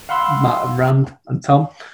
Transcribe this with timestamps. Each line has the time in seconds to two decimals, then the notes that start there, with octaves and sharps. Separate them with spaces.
0.09 F5 F#5 B5 C6 E6